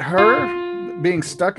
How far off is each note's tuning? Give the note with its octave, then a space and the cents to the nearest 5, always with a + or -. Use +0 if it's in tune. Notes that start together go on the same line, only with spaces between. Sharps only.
F4 +10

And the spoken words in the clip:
her being stuck